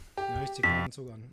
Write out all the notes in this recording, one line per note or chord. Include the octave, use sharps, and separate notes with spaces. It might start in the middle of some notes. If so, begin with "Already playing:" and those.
G4
F2 B6